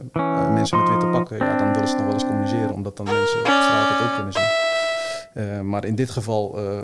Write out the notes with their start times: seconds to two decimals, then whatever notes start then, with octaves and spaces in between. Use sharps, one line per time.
0.16 E3 C#4
0.73 F3 D#4 C6
1.41 C4 D4
3.06 A#4
3.45 C#4 D5
4.35 E5